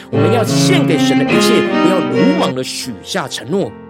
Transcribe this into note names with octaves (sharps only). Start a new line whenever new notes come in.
A2 G3
C#3 E3
C4
G#3 F4
G3 B3 D#4
F#3 A#4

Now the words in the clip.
我们要献给神的一切，不要鲁莽的许下承诺，